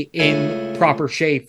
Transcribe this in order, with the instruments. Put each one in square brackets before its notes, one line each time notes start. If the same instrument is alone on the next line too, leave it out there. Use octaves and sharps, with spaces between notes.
[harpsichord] C#2 A3 C#4 E4 G#5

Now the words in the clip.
in proper shape